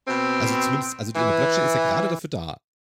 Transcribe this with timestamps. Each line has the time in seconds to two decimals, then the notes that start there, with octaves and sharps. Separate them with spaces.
0.08 B2 C4
1.16 E3